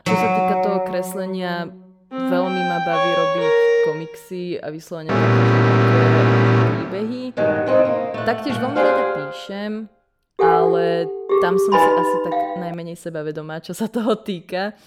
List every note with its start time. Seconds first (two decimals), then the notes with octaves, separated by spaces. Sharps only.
0.06 F#3
2.12 C4
2.46 G5
2.91 C#5
3.39 A#4
5.09 A#2 G3 A3 B3 C#4 E4
7.37 G2 D#3 F#3 G#3
7.66 C#3 C4 D#4 E4
7.85 A#3
8.14 A3 F#5
8.49 A3 A#3 F#5 G5
8.75 D4 G4 G#4 C5 F5 F#5
10.39 G4 A4 F#5 G#5
11.29 G4 G#4
11.72 D#4 B4 D#5 G#5 B5 C6
12.31 F5 G5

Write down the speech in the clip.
Čo sa týka toho kreslenia, veľmi ma baví robiť komiksy a vyslovene také, že nejaké akože príbehy. Taktiež veľmi rada píšem, ale tam som si asi tak najmenej sebavedomá, čo sa toho týka.